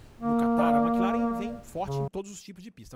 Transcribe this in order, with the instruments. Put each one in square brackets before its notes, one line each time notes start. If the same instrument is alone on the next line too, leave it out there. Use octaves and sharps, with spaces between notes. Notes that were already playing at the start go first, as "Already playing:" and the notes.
[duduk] A#3
[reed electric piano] D5 F5
[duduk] C#3